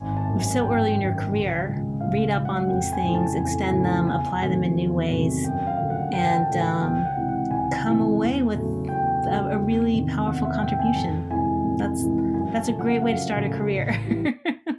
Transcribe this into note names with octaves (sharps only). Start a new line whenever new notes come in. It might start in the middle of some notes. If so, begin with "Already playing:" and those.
Already playing: G#1 G#5
A5
F#2 D#3
G#5
G#1 G5
D#3
F#2
C#2
C#3 F3 G#3
C#2 F5
F5
C#3 F3 G#3
F#5
F2 G5
G#5
C#3 E3 A3
A5
F2 G#5
G#5
C#3 E3 A3
A5
E2 G#5
C3 D#3 F#3 A3
E2
C3 D#3 F#3 A3
F#2 G5
F5
D3 F3 A3
F#5
F#2 G5
A5
D3 F3 A3 A5
G#5
C#2 G5
F#5
C3 E3 G#3
F#5
C#2 G#5
C3 E3 G#3
E2
C#3 F#3 A3
E2 G5
C#3 F#3 A3
E2
C3 D#3
E2 F#5
E5
C3 D#3 G5
G#5
F2 A5
C3 E3 G#3 G#5
F2
C3 E3 G#3
F#2 G#5
A5
C#3 F3 A3
F#5
F#2 F5
C#3 F3 A3
A1
E3 G3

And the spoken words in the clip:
so early in your career read up on these things, extend them, apply them in new ways, and um, come away with a, a really powerful contribution. That's that's a great way to start a career.